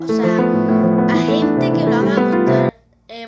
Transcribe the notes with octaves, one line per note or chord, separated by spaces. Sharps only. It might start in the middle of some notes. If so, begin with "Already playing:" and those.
Already playing: E3
A3
F3
B3
A2
A2
F3
B3
E3
A3
D4
C3
E3
A3
G3
B3
F4
C3